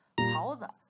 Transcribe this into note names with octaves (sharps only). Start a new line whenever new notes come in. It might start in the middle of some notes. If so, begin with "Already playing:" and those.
A#2 G3 A#5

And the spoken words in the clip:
狍子、